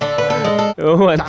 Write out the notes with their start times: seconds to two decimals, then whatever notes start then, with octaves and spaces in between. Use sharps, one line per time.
0.01 D3 A4
0.18 B4
0.30 A4
0.44 G#3
0.58 A4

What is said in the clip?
emang Oh mantap.